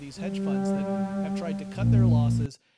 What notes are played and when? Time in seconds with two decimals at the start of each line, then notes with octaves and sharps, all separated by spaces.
0.16 G3
1.77 A#1